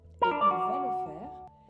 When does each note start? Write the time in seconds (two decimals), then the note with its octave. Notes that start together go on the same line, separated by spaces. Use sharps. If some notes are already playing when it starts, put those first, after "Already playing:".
0.22 A#4
0.31 D4
0.41 D5
0.51 F#4